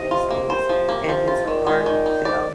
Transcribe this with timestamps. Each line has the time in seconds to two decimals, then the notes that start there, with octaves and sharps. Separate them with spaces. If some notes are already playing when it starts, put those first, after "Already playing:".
Already playing: C3 D#5
0.11 F4
0.30 A#3
0.50 C5
0.69 F3
0.89 A#3
1.09 F3
1.28 F4
1.43 G#2
1.47 A#2 D#3
1.67 G#3
1.86 D#3
2.06 D#4
2.25 G#2 D5